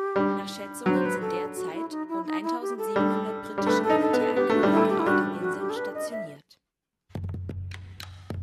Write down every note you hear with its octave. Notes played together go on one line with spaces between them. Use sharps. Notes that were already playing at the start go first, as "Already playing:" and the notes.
Already playing: G4
G3
F#3 B4
C5
B4
A4
F#4
E4
D#4
E4
D#4
E4
G4
A4
G3
G3
A3 B4
A4
D#4
A4
B3
A4
B3 G4
A3 F#4
G3 D#4
E4
A3
G4
E4
G3 F#4
F#4
G4
A4
B4
D#5
E5